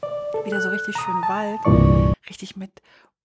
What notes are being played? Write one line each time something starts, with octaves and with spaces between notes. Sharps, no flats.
D5
A4
F#6
A#5 D#6
A5
C2 G2 A#2 E3 D5 C#6